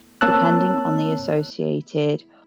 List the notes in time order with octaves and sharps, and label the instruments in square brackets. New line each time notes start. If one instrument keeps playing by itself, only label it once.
[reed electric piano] A#3 C4 C#5 A5 E6 F#6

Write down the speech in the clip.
depending on the associated